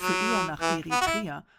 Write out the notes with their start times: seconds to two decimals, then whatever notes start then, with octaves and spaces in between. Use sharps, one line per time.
0.01 F#3
0.62 E3
0.92 B3
1.01 F#4
1.07 E4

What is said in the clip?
viel eher nach Eritrea